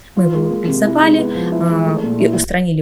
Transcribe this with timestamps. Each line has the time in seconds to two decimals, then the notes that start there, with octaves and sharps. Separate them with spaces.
0.17 F4
0.34 G#3
0.51 A#3
0.68 C3
0.85 E4
1.02 G#3
1.19 B3
1.35 F3
1.52 E4
1.69 G#3
1.86 A3
2.03 A#2
2.20 E4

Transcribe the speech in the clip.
мы его локализовали, э, устранили